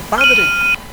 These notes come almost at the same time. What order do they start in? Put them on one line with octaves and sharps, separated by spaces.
F6 D#7 F#7